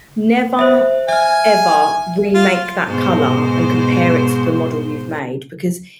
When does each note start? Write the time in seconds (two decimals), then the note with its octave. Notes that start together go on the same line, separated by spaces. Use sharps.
0.59 C5 E5
1.09 E5 G#5 F6
2.35 F4
2.87 G#2 B2 C5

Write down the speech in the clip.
never ever remake that colour and compare it to the model you've made because